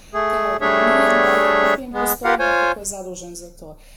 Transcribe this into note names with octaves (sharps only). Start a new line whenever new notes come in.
A3 G#4
G3 A3 D4 G#4 C#5 E5
G#3 B3
F4 G4 A#4 B4 F5 F#5
F4 C5 C#5 G#5